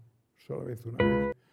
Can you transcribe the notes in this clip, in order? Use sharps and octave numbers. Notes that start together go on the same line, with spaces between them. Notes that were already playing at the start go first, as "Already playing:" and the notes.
C#2 B4